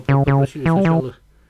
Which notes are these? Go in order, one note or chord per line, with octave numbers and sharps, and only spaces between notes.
C#3
C#3
E3
G3
E3